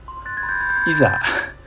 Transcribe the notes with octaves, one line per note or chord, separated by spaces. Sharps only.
C6
F#6 A6
G#6
B5
G6
B5 G#6
G6
B5 G#6
A6
B5